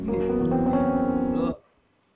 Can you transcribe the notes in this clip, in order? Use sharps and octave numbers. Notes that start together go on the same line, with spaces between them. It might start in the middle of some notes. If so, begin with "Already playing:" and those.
Already playing: F#2
F#3 A#3
B3
E2
C4
C4
C#4